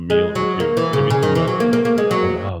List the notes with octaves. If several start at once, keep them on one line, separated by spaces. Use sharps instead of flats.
G#3
F#3
A#3
E3
C#3
C#3
D#3
E3
F#3
A#3
A#3
A#3
G#3
F#3